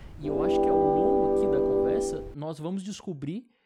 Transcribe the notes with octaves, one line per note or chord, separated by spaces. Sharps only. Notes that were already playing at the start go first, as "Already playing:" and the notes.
G3 B3 D4 E4 G4